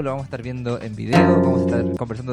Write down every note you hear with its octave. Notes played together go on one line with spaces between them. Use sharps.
F#2 F3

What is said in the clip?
lo vamos a estar viendo en video, vamos a estar conversando